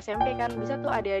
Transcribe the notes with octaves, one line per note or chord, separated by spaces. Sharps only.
G#5
A#2 G5
A#2